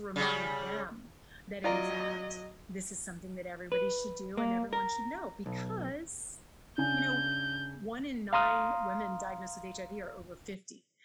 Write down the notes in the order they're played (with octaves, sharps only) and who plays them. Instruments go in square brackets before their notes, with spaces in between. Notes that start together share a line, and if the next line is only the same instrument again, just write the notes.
[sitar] C#3 G3
[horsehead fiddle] F#3 D#5 [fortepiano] F4 D5 A#5
[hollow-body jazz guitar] B4
A#3
A#4
B1
[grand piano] C#3 D4 G#5 [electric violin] G6
[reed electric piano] F5 A#5 C6 D#6 F6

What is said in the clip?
remind them that in fact, this is something that everybody should do and everyone should know because, you know, one in nine women diagnosed with HIV are over 50.